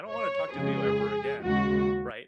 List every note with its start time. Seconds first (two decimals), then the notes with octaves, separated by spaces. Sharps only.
0.10 C#5
0.54 F2 C#3 G#3 G#4
1.43 D#2 C#3 G#3 F#4